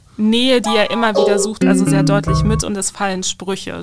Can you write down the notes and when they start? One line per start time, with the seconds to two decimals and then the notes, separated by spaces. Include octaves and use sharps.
0.64 E5 G#5 B5 D6
1.15 G4 G#4 A#4 C5 C#5 D#5
1.61 F#3 C4
1.86 D#3 C#4
2.26 G1 C2 D#3 C#6